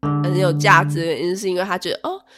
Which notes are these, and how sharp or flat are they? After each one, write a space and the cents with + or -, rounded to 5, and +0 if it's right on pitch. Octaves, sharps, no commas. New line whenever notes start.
D3 +0 G#3 -25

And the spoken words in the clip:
很有价值的原因，是因为他觉得哦，